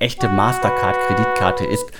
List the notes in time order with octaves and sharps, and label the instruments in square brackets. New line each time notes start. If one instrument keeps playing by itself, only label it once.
[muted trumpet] F#4
[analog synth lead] B4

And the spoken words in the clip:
echte Mastercard-Kreditkarte ist